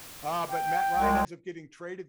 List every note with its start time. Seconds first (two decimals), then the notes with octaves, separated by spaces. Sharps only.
0.49 G5
0.97 C2 G#3